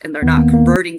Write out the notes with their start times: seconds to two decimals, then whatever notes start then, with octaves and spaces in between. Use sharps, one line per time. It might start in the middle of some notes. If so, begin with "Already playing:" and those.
0.22 D#2 D#3 B3
0.38 A#3
0.53 A#3